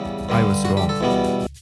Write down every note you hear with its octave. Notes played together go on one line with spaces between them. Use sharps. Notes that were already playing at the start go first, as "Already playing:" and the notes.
Already playing: E2 C#3 G3 B3
G2 D3 G3
F#4
G4
A4
E2 B2 G3 B3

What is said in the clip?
I was wrong.